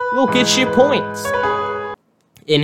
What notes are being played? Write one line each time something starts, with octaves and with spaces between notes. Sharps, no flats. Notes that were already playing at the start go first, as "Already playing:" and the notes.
Already playing: B4
G#2 E3 G#3
B4
C#5
B4
G#4